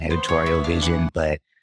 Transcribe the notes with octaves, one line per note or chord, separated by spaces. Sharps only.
B3 C5
B3 C#5
B3 E5
D4 F5
E3 F#5